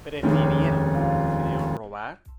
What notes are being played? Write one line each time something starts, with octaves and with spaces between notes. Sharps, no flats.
F1 D#2 D#3 G#3 C#4 G4
F4